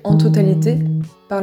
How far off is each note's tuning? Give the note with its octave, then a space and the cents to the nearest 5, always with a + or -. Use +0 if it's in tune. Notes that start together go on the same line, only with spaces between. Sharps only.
D#3 +25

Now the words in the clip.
en totalité par